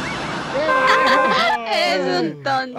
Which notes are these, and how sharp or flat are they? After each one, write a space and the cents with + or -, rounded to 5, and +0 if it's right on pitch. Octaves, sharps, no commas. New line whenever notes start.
G3 +0 C5 +0 D6 +0